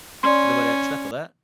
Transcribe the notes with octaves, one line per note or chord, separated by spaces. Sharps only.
C#4 D5 C6